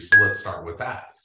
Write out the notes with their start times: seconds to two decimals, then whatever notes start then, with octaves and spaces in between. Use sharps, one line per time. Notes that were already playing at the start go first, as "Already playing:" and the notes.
0.12 G#6